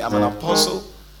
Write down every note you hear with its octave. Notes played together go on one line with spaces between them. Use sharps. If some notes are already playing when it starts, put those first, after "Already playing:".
G#2
D#3 G#3